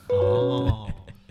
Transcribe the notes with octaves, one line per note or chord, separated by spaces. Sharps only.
B4
F#4 C#5
C#4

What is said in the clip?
哦。